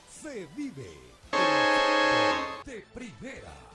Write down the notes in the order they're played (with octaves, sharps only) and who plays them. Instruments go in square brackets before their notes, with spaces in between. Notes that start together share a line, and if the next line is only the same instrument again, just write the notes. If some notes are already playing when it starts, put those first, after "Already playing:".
[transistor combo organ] C#4 D#4 G#4 A4 C5 C#5